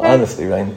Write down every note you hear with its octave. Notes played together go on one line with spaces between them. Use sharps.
E4